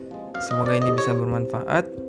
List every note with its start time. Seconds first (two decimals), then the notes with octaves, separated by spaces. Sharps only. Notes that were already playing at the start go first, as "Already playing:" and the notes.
0.11 F3 G#3
0.34 F#2 F5
0.51 D#5
0.59 D3 F#3
0.66 D5
0.82 D3 D#5
0.98 C#5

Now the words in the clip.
Semoga ini bisa bermanfaat.